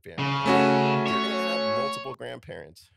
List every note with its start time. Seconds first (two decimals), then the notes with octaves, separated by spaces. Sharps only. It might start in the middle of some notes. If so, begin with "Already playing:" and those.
0.19 C#3
0.46 A3 C#4 F#4
1.07 C#5